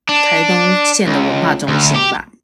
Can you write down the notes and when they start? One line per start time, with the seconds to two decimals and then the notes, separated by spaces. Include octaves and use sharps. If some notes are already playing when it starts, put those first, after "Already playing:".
0.09 D4
1.07 C#2
1.68 D2
1.96 G4